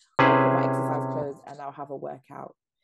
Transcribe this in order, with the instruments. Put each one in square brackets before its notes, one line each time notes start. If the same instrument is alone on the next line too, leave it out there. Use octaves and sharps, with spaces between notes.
[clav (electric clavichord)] C3 C#4 E4 G#4 B4 C5